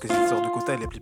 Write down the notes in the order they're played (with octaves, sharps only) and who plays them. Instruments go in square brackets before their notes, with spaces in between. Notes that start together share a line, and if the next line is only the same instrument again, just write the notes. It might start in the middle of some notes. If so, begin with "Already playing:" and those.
[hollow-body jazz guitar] F4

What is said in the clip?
que cette histoire de quota, elle